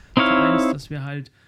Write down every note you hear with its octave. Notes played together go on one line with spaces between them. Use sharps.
C4 D#4 E4 C#5 F5